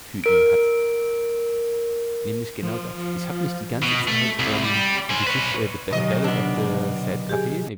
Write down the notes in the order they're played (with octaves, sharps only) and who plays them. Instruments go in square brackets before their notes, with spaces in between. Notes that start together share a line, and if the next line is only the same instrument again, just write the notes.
[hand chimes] A#4 D7
[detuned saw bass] F3
[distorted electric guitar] B2
A3
C2
G3
C5 G#5
B4 C#5
[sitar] D#2 D#5 [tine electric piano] B2 D3 F#3
[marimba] C3 [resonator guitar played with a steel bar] B3 D4
[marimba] G4 G#4 G#5